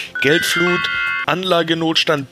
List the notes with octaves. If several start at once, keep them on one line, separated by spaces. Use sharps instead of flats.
F#6
G6 B6 F#7
F6 A6 C7 F7 G7
C#6 F6 A6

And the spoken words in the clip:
Geldflut, Anlagenotstand.